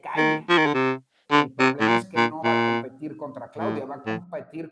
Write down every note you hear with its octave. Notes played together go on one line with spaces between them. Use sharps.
D#3
F3
D#3
D3
C3
D3
C3
A2
A#2
A#2
A#2
A2
A2